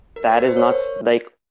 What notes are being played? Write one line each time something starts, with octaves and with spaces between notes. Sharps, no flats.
A#4
A#4
C5
C#5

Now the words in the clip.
that is not like